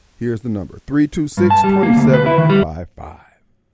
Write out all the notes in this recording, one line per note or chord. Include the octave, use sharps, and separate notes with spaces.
G2
A5
G3
A#3
D2
B4
E4
D#3
G3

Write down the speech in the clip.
here's the number 326 2755.